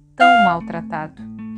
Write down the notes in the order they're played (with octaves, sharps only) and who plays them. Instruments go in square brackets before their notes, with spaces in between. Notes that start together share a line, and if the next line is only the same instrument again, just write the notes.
[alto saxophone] F5